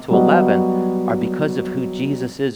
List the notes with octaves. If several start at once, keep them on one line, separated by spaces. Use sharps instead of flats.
F#3 G3 B3 F#4 D#5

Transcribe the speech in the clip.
to 11 are because of who Jesus is